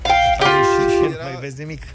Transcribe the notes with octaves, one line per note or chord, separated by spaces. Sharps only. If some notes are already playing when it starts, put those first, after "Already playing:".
F5 G5
F4 G4